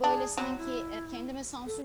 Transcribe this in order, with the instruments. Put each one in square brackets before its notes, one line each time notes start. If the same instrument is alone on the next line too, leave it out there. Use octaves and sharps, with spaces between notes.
[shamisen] D4 [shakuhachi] G#4
[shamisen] F#3 [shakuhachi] C4
[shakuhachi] E4
A4